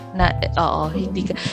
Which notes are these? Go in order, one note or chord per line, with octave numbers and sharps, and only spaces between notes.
A2 C#3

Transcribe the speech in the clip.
na eh, oo, hindi ka